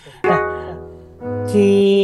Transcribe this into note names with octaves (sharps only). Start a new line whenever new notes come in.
E2 F#4 G#4 D#5
G#2 B3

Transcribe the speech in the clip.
Nah si